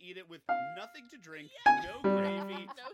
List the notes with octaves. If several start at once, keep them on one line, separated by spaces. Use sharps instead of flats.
F5
G#5
G3